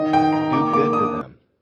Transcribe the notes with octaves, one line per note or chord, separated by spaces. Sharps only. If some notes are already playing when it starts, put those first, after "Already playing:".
Already playing: D#3 D#5
D#3 G5
D#3 A#5
A#3 D6
A#3 D6
D4 D#6